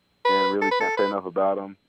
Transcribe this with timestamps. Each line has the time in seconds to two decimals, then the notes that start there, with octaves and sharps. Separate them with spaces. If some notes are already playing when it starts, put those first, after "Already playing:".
0.25 B4
0.62 A4
0.71 B4
0.80 A4
0.97 B4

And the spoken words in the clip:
and really can't say enough about him.